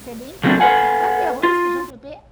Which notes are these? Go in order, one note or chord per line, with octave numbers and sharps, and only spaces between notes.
C#3 F#3 A3 B3 C4 D4
A4 B4 C#5 F5 F#5 G#5
F4